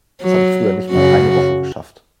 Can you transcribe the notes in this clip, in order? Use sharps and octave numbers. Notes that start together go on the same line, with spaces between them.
F#3
F#2 C#3 F#4